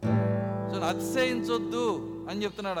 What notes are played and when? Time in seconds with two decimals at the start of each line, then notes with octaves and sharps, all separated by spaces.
0.03 A2 E3 G3